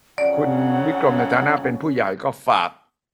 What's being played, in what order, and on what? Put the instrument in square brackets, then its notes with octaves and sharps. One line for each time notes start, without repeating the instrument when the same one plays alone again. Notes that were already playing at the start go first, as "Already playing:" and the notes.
[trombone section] F2 C#3 F#3 [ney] C#4 [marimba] D5 [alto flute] F#5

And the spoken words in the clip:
คุณวิกรมในฐานะเป็นผู้ใหญ่ก็ฝาก